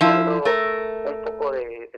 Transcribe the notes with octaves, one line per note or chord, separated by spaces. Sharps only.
F3 E4
A3 A#4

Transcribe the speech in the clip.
siendo un poco de,